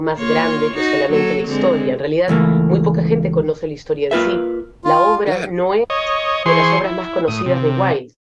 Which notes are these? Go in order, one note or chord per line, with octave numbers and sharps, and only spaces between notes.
A#3 F4 C#5
D#4 F#4
F#3 A#3 A4
D3 G#3 C4
C#2 E3 A3 A#3
A#3 F4 B4 E5
F4
C#5 D#5
E3 G#4 C5 C6 C#6
E4
A2 D#6
C3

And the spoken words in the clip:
más grande que solamente la historia. En realidad, muy poca gente conoce la historia en sí. La obra no es de las obras más conocidas de Wilde,